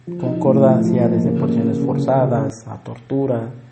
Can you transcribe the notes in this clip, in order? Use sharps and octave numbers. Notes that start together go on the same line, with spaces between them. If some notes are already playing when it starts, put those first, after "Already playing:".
F3
D#4
A2
F3
F3
A#3
C#3
A#3
C#3
C#3
C#3
C#3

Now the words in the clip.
concordancia a desapariciones forzadas, a tortura